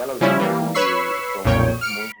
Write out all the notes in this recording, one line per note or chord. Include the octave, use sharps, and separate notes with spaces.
C#3 F3 G3 C#4 E4
E3 G3 A#3
B4 C#5 B5 C#6 E6 C7
B1 F2 A#2 C#5 G5
F6 C#7 D7